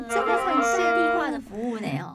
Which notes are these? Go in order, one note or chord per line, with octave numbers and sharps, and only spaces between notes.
A#3
C4
A#3
C4
C4
A#3
A#3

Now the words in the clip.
真的很羡慕地化的服务呢哦。